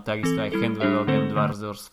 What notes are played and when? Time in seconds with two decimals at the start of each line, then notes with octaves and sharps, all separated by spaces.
0.23 E3 C4 A4
0.52 G3 E4 A4
0.80 G3 D4 G4 E5
1.07 D3 A3 C4 A4 C5
1.36 D3 A3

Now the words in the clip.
takisto aj Handwevelgem, Dwarsdorf,